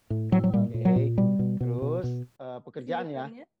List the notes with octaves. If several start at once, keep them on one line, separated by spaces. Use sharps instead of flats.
A2
A2 F#3
F#3
A#2 G3
A#2
F#3
A#2
B2 G3
B2
B2
B2
B2